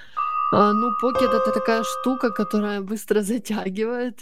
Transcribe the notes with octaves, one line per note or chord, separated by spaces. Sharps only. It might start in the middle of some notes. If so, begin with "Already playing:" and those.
D6 D#6
C5